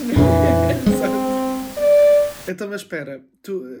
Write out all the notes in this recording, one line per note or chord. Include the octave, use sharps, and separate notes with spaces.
F2 A#2 C#3 E3 D4
G#3 C4
D5